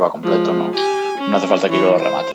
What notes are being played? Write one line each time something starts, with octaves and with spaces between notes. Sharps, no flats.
F3 G#3
G4 G#5
C#4
E3 C#5
C5